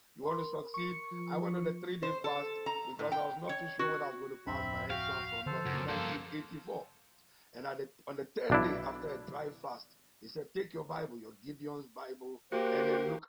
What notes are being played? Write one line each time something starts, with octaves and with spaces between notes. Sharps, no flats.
A#4 B5 C6
C#6 C#7
F3
C5
A4
A#5
A2
G5
C#5
F#4
D1 F2 C4 D4 E5 B5
F#4 F5 G5
D3 F3 A4 C5
F#2 C#3
G2 F3 A#3 A4 C5
B1 D4 E4
A#3 F#4 G4 C5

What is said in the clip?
You want to succeed? I went on a three day fast because I was not too sure whether I was going to pass my exams or not in 1984. And the, on the third day after a dry fast, he said, take your Bible, your Gideon's Bible, and then look